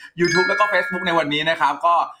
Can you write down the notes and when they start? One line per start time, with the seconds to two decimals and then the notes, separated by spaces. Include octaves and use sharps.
0.25 A6
0.28 C#7
0.31 G#6
0.35 F6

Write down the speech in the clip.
YouTube แล้วก็ Facebook ในวันนี้นะครับ ก็